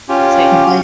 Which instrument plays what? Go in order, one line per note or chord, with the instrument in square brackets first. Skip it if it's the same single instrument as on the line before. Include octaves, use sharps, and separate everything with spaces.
[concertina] C#4 F4 G4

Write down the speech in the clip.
o puede